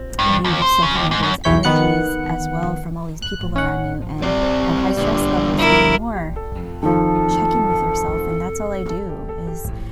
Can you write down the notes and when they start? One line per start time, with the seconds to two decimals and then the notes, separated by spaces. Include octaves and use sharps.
0.19 G2
0.45 D#2
0.62 C5
0.82 C#3
0.95 D#2
1.11 G#2
1.23 F#2
1.44 B1 E2 E3 C#5 G6 B6
1.63 D#3 B3 F#5 F#6 C#7
3.22 F#6
3.56 C#4 F#5
4.22 G3 C4 D5
4.97 G2 D3
5.58 E4 A#4
6.83 D#3 F3 A4 A5